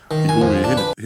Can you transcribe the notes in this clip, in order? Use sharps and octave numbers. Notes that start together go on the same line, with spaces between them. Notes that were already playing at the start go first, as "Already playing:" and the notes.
D#3
G#5
F2
D4
B4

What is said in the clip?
í húi í hinnu,